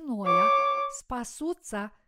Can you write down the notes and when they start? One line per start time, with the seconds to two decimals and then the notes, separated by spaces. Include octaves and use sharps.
0.25 C#5 D6